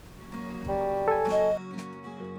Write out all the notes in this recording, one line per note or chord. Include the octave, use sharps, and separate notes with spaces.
G3
A4 G#5
D#5